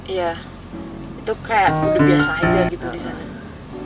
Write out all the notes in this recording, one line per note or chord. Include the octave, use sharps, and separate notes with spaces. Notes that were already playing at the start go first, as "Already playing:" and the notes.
D#3
D#4
D3
F6
A#1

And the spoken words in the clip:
Iya itu kayak udah biasa aja gitu di sana.